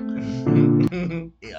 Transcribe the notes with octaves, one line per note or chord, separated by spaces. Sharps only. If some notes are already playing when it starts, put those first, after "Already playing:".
Already playing: A3 C4
A#2 D3